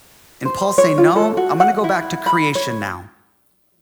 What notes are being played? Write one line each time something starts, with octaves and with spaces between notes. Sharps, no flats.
C5
C#5
F4
A4
F#4
F#5
E4
B5
C#5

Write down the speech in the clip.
And Paul's saying, "No, I'm going to go back to creation now."